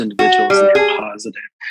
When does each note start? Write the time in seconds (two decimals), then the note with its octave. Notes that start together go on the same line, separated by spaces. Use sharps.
0.19 F#4
0.50 G3
0.75 G#4